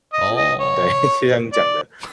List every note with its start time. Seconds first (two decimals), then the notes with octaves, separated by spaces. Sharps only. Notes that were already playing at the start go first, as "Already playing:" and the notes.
0.13 D#5
0.37 D#5
0.60 C#5
1.53 D5